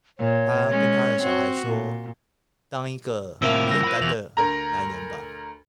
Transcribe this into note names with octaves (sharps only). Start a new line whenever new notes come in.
A#2 C#5
G#3 C#4
C4 F#4
A#2
A2 C3 F3 A#3 E4 E6 F7
G2 C#3 E6 A#6
C5 B5
E2 F7 F#7
D2 A#4 A#5